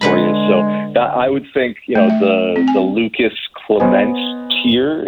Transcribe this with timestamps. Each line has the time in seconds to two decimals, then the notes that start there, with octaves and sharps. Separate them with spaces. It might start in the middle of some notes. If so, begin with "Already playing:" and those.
0.01 D3 G#3 B4 B5
1.95 A3
2.10 E5
2.56 C4
2.68 G#5
3.80 B3 C5 C#5 D#5 G#5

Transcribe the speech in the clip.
for you. So that, I would think, you know, the the Lukes Clement tier